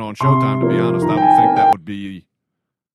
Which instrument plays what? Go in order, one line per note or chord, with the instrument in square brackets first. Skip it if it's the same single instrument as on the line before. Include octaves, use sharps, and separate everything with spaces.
[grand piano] C3 C6
F3 A#3
D#3 A#5
G5
G#5
A#3
G5